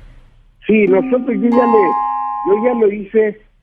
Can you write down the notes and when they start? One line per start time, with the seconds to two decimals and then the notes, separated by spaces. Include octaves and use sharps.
0.87 C4
1.52 G#5 A#5 C6